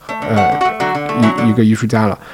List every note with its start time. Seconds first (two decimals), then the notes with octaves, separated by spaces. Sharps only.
0.09 A3
0.22 D3
0.36 A3 F#5
0.52 D3
0.61 F#4 F#5
0.65 A3
0.80 D3 F#3 F#4
0.95 D3
1.09 A3
1.22 E3 F#3 E4
1.38 D3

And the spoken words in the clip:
呃一一个艺术家了。